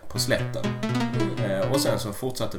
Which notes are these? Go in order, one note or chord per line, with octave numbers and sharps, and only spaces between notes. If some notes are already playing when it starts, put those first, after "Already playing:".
B2
B2
B2 G#3
A3
B2
B3
A#3
B2
E4
B2
B2
D4
B2